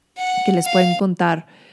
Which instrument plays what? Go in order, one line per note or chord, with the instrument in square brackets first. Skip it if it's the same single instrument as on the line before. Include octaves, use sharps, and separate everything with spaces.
[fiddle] F#5
F5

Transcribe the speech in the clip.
que les pueden contar